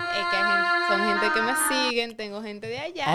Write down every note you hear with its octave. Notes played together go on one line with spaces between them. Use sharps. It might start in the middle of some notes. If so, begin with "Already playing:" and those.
Already playing: F4
D#4
D#4
D4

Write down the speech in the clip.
Es que hay gen- son gente que me siguen, tengo gente de allá.